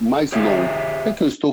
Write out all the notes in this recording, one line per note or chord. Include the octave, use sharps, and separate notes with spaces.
G4 G#4 C#5 E5 F5